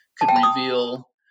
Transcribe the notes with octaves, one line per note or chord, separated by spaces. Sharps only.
A5
G5
B5
D#6